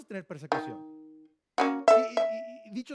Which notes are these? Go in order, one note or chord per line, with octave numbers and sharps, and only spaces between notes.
D#3
A#3 C#4 F#4
A4 E5
E5